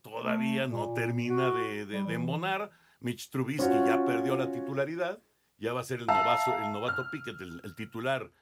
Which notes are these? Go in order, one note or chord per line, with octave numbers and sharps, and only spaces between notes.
A3
A#2
F#4
G3
E3
C#4 F4 F#4 C#5
E5 F5 A5 A#5 E6
F6